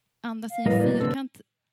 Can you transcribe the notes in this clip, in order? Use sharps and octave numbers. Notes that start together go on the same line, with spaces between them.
F5
A2 G3 A#4 B4 D#5
C3 F#3 A#3 D5
D3 C4 A4 E6